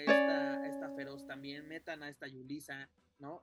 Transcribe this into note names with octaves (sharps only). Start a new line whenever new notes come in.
C#4 C#5 D5